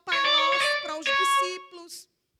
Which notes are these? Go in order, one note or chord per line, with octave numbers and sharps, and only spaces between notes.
C#5
D5
C#5
C#5
D5
C#5